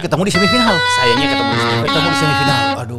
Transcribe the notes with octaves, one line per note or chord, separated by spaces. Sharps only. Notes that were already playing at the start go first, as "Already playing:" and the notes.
E5
B4
C#4
A#2
C#4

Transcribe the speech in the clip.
Ya. ketemu di semifinal. sayangnya ketemu di semifinal. Ketemu di semifinal. Aduh.